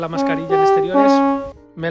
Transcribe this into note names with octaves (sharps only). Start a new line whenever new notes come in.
C#4
G4
C#4